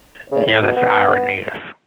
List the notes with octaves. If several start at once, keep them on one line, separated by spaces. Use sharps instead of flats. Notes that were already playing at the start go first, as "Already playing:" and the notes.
C#3
A2
B2
B3
B3